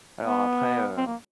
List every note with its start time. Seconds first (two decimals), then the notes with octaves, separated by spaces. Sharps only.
0.23 B3
0.97 C4
1.07 A#3